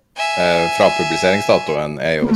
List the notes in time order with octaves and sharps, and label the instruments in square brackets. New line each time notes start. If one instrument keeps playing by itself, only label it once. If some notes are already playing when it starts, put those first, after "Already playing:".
[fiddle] E5 G#5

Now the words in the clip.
eh, fra publiseringsdatoen, er jo Mm.